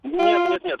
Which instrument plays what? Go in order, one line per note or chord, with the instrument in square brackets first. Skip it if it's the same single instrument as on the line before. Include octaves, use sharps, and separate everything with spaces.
[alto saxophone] F4